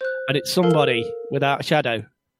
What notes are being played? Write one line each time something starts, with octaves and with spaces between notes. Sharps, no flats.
C5 F#6
A4 A#4 F5